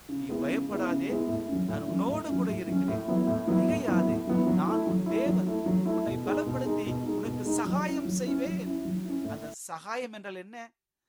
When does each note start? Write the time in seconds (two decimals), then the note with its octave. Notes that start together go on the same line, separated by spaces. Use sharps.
0.09 C#3
0.29 G#3 B3 E4
0.49 C#3
0.69 G#3 B3 E4
0.88 C#3
1.09 G#3 B3 E4
1.28 A2
1.48 F#3 C#4
1.68 A2
1.88 F#3 C#4
2.08 A2
2.29 F#3 C#4
2.48 A2
2.68 F#3 C#4
2.88 A2
3.08 F#3 B3 E4
3.27 A2
3.47 F#3 B3 E4
3.68 A2
3.88 F#3 B3 E4
4.07 A2
4.27 F#3 B3 E4
4.47 F#3
4.67 A3 E4
4.87 F#3
5.06 A3 E4
5.26 F#3
5.47 A3 E4
5.66 F#3
5.86 A3 E4
6.06 B2
6.26 G#3 D#4
6.46 B2
6.66 G#3 D#4
6.86 B2
7.05 G#3 D#4
7.25 B2
7.45 G#3 D#4
7.65 F#3
7.85 C#4 E4
8.05 F#3
8.25 C#4 E4
8.45 F#3
8.65 C#4 E4
8.85 F#3
9.04 C#4 E4
9.24 A2